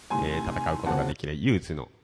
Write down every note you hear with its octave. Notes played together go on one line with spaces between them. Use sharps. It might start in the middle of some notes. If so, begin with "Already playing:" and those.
C2 C3 D#3 A3 G#5 C6
D#2 C#3 F#3 C4 F#5 A5